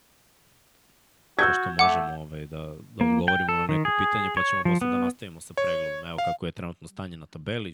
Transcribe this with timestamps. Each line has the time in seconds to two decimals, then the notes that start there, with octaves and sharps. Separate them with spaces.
1.39 F#4 E6 G6 G#6
1.79 A3 F#5 D6
3.01 A#3
3.28 G5
3.49 A4
3.69 D#3
3.85 G#4
4.37 C#5
4.65 F3
4.81 B3
5.57 C#5
6.18 F5